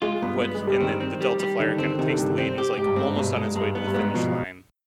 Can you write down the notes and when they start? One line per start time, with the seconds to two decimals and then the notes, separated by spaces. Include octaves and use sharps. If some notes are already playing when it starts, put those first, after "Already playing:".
0.02 G#3 F4
0.22 G2 B3
0.42 B3
0.54 G#3
0.61 G2
0.67 G3
0.80 D#3 C4
1.00 C4
1.21 G3
1.40 G3
1.59 D3 D#3
1.78 D3 C4
1.98 C3 D#3
2.08 D3
2.18 G2 C3
2.38 C4
2.58 G4
2.77 G#2 G4
2.87 G2
2.96 G#2 C4
3.17 G2 B2
3.36 G#2 G#3
3.55 G2 G#3
3.75 B3
3.87 G2
3.94 G#2 B3
4.14 B2 F3